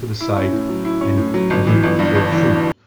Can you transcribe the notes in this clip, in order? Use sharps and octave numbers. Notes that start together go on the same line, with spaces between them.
E4
C#4
A2
F#3
E4
C#4
A2
F#3
G1
E3
G1
G2
G1
E3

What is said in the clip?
to the sight and good for food.